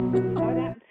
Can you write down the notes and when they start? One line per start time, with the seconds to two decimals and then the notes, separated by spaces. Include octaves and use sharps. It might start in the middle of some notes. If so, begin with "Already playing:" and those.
Already playing: B2 F#3
0.13 F#4
0.39 E4